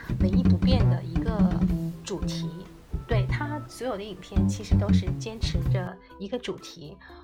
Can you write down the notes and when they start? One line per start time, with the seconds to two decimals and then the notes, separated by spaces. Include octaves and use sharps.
0.09 A#2
0.20 G2
0.33 F#2
0.45 F#2
0.62 F#2
0.71 G2
0.80 B2
1.16 D3
1.28 E3
1.39 F#3
1.51 E3
1.61 F#3
1.69 E3
2.22 E3
2.93 C#3
3.11 B2
3.29 A#2
4.36 G2
4.71 G2
4.89 F#2
5.07 C#3
5.43 D3
5.54 C#3
5.66 B2